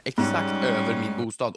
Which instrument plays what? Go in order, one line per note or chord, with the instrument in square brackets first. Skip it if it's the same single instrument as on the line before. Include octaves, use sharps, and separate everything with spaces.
[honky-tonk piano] G#2 [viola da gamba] G3 C#4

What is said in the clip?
exakt över min bostad.